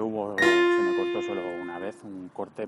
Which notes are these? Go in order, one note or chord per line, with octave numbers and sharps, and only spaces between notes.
F4 A#6